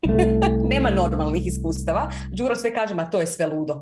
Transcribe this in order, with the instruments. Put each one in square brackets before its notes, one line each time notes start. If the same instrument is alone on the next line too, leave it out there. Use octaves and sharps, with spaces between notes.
[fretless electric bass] C2 A3